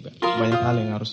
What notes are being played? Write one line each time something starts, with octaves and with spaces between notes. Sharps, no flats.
F4 A#4 F5 C6 D#6
F4
F4 C5 F5 D#6